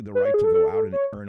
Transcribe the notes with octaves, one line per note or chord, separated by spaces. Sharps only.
B4
C#5
G#4
A4
A4
C#5